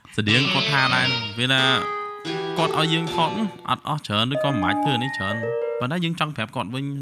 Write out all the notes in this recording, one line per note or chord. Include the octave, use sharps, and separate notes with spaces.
D3
F#3
A3
D#5
F#2
A#4
G#4 D#5 G5 B5
E3 F#4 G4 G#5
F#4 G4 A4
B2 F3 D5
D#5
D4
G#5
A5
A#6
D5
A#4
B4